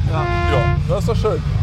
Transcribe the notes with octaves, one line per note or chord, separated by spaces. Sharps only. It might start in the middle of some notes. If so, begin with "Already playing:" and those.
F4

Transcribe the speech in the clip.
Ja. Ja, das ist doch schön.